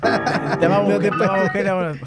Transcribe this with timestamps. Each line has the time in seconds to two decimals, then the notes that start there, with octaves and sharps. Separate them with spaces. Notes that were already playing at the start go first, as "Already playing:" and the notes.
0.03 A1 E3 A#3 G4 G#6
0.62 D3 D#3 F#3 B3
1.11 D#6 F#6 E7
1.32 F#5 F#6 A#6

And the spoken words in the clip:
la, la vamos a No, buscar, la vamos a buscar ahora.